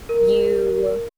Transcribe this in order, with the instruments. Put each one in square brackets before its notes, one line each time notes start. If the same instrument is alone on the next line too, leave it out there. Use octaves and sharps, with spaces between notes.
[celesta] A#4